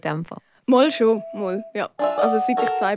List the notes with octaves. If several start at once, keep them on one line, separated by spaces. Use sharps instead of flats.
E5
D4 F4 E5 G#5
D5 D#5 F#5
F#4 A4 A#4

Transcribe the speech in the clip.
diesem Fall? Mal schon, mal, ja. Also seit ich zwei